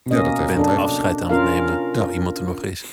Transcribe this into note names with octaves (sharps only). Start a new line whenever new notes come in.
B2 A#3 C#4 D#5
D4 A4
C#4 F4 A#4 F5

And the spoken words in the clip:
Ja, dat Je heeft, wel bent afscheid aan het nemen, terwijl iemand er nog is.